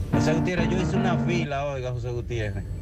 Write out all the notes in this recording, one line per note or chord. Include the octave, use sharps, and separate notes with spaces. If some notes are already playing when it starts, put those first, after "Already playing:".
D3 A#3 D4
A#1 C#3 A3
D#1 C#2 D#3
C#3 A3 A#3